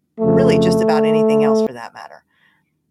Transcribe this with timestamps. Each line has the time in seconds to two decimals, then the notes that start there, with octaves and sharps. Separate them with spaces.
0.20 F2 C#3 F3 A3